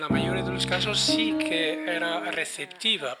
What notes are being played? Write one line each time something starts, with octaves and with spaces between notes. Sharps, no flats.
C2
D#4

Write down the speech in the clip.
la mayoría de los casos sí que era receptiva,